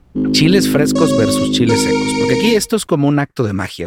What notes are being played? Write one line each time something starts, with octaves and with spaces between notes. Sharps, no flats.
G#1
C#5
A#4 C#7 D7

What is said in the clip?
chiles frescos versus chiles secos, porque aquí esto es como un acto de magia.